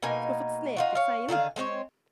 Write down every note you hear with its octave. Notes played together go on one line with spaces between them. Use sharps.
B2 A#3 D#4 G#5
D#4 F4 F#4
C#5 F5
D3 D#3 G#4 F5
G#3 C4 C5 C#5